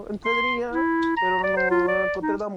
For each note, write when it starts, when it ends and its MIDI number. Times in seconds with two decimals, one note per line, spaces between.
0.25 0.55 84
0.72 1.15 64
1.17 1.39 82
1.43 1.52 74
1.57 1.69 72
1.71 1.84 65
1.88 2.15 74
2.22 2.34 63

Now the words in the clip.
entretenida, pero no, no la encontré tan